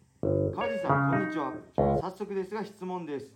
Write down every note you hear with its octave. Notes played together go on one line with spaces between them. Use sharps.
G1
C#5
C#3
D#4
C#2